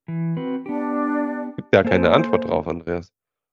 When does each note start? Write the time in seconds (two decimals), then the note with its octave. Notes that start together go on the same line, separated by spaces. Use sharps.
0.08 E3
0.37 C4 F#4 B4
0.66 B3 D4 G4
1.85 A#3 A4 C5 G#5